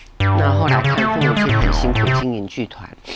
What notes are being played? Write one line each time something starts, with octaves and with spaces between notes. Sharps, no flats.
G2
C3
C#3
A3
D3
G#3
A2
D#1
A2
C3